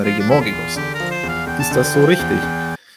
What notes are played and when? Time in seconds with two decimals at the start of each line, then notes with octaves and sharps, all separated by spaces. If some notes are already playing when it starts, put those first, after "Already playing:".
0.05 F3 F4
0.20 D4
0.28 E2 E4
0.41 F4
0.52 E2
0.76 D3 G4
0.94 A#4
1.00 F3
1.11 C5
1.23 E2
1.29 F5
1.47 E2 G5
1.60 A5
1.71 D3 G5
1.94 F3
2.19 E2
2.42 E2